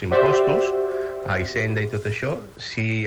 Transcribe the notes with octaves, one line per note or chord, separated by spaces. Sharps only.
F#4 G4 C5 D5 E5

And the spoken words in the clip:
els impostos, a Hisenda i tot això, si